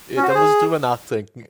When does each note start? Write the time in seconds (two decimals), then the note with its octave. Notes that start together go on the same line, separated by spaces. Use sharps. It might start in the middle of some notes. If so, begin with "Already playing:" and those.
0.17 C#4
0.23 F#4
0.29 C5
0.35 G#4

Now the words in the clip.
Äh, Da muss ich drüber nachdenken.